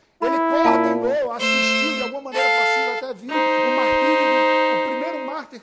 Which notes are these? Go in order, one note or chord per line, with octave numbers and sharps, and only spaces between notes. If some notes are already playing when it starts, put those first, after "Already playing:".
E4 B5
A#2 F5 A5 A#5
A3 C5 E6
A4 F5
D#4 C5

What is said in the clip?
Ele coordenou, assistiu de alguma maneira passiva, até viu o martírio do o primeiro mártir